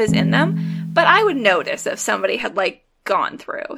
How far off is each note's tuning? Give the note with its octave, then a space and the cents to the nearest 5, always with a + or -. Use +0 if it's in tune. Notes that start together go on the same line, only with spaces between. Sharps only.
E3 +0 G#3 +20 C4 +0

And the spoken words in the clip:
is in them, but I would notice if somebody had like gone through.